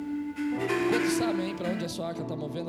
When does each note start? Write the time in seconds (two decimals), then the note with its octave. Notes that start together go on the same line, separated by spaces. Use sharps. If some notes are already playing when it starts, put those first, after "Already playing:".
Already playing: D4
0.36 D4
0.59 G4
0.68 F4
0.92 D4
0.99 E4
1.64 A3